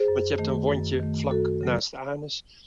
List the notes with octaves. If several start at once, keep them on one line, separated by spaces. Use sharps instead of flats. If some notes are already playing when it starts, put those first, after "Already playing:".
Already playing: G#4 C5
F#2
D#3 A3
F#2
D#3 A3
F#2 F#4 A4
C#3 F#3